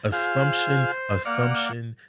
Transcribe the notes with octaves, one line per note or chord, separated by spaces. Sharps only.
F4 G#4 C5 F5
A#3 D5 F#5 F6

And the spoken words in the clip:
assumption assumption